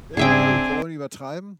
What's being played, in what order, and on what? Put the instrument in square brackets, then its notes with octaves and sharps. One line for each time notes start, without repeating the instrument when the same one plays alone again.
[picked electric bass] G#2 C#3 [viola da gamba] C4 D4 [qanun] G#4 E5 G5 [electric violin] G#5